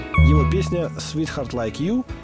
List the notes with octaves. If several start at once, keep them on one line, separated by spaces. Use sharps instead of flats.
D#2 C#6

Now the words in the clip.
Его песня «Sweetheart Like You»